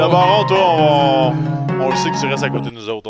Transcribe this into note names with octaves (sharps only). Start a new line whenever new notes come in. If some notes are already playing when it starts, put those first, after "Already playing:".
Already playing: C3
D#3
A#5 C6
C2
C2 A5 B5
D#3
D#3
C#3
C#3
F#3
C#2 G#5 A#5
C#2
C#2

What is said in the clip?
Le baron, toi, on va... On le sait que tu restes à côté de nous autres.